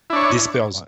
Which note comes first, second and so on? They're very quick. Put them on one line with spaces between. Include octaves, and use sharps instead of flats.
E4 D4 C#5